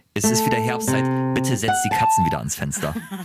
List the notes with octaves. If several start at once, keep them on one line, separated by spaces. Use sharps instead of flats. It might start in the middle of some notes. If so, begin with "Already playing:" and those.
A3
C3
F#5
A5